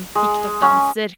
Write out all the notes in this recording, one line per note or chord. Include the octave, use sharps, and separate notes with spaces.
G#3
C#4